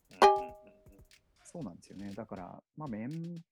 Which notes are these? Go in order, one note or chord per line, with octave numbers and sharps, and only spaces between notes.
G4 D#5 G#5